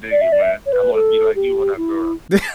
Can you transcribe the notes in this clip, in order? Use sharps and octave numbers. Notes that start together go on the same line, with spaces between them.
D5
E5
D5
E5
C#5
B4
A4
G4
E4